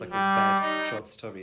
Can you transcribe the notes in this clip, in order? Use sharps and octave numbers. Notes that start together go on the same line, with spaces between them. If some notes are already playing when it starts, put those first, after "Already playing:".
G3
D#4